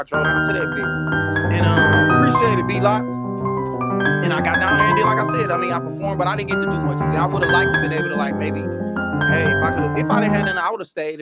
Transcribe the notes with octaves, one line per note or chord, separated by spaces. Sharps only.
D#2 F6
G6
D#3
F6
F1 G6
B3 F6
G6
D#2 F6
D#3
F6
G2 G6
D#3
G#6
G#1
G#1
G2 G6
D#3 G6
B2 D#6
B3
C6
B1
B1
B2
B3
B2
G3
C2 C6
C4 B5
B2
D6
G3
G6
D3 G#6
F3
F2
F2 G#6
D3 G6
C6
F3 B5
C3 C6
D#3
D#6
C2
B3 D#6
C3
D#3
D#2
D3
F1
G3 F6
D#2
D3
D#2
D3
F1
G#6
F1 G6
D#2
G#6
D3
F3 G6
G#3
G2
C4
F3
G#3
F2 F6
D3
G6
G1
G1 G6
F2
D3
D#3
G#3
D#2
G6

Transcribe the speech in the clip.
I drove down to that bitch, and um, appreciate it, B lots. And I got down there and then, like I said, I mean, I performed, but I didn't get to do much easy. I would have liked to been able to like maybe, hey, if I could have, if I didn't have nothing, I would have stayed.